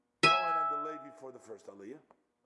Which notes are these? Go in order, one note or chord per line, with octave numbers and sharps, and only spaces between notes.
E5 G#5